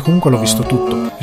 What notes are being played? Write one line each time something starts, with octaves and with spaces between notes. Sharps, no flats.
F4
A2
F#4
A#2